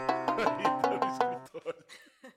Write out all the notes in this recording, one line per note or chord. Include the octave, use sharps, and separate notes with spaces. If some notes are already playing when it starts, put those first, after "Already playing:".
Already playing: C3
E4 F#4
D#4 F4
D4 E4
C4 D4
B3 C#4
C4
B3